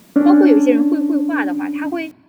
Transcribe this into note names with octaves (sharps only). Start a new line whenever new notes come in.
C#4 D4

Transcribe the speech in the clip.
包括有一些人会绘画的话，他会